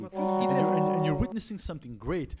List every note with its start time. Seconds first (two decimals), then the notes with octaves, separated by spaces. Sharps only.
0.15 F#3 G3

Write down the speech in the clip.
Natuurlijk, And iedereen you're, and, and you're witnessing something great.